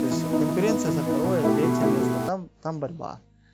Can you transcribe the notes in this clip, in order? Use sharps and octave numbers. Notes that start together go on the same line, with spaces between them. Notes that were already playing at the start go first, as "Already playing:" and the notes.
Already playing: E3 B3 D#4
E3
B3 D#4
E3
B3 D#4
E3
B3 D#4
B2
A3 E4 G4
B2
A3 E4 G4
B2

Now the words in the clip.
То есть конкуренция за второе, третье место, там, там борьба.